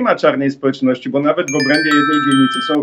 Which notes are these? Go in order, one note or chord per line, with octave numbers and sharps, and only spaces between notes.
D7
A6
G6
E6
E6
G7
G7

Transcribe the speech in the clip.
ma czarnej społeczności, bo nawet w obrębie jednej dzielnicy są